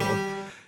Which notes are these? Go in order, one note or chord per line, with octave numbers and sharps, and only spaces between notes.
G3